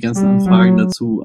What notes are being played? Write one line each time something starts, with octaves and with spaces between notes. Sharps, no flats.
G3
F#3